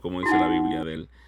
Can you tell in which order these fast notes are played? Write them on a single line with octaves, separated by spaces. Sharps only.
F#4 E4 D#4 F#5